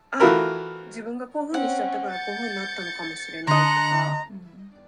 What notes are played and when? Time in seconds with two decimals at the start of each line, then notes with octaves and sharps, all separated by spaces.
0.20 E3 A3 F4 F#4 A#4 B5
1.54 C4 C#4 F#5
2.12 G6 A6 C#7
3.47 D3 D#5 A5 A#5 C6 F#6 C#7